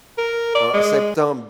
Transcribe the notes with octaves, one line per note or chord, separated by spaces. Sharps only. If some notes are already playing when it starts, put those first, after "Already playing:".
A#4
D5
G#3